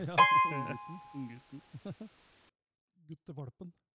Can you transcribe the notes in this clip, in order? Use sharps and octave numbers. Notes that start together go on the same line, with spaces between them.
G#5 C6